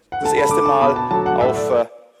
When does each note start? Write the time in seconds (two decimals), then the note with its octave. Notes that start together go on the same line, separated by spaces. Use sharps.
0.12 F#5
0.21 D3 A3 A5
0.38 B5
0.51 D3 A3 D6
0.66 A5
0.80 B2 B3 B5
0.96 A5
1.11 D3 F#3 A3 A5
1.26 F#5
1.41 A2 A3 E5
1.56 D5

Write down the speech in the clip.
das erste Mal auf äh,